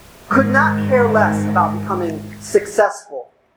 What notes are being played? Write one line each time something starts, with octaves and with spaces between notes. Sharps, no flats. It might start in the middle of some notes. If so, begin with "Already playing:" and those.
G#2 D#3